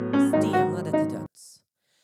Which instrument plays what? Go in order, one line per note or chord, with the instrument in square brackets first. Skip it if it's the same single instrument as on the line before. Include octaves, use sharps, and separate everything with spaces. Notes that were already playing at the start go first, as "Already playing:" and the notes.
Already playing: [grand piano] A2 F#3 B3
[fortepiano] C#4
[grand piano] G#2 D#3 F#3 [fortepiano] D#4
[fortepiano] F#4
D#4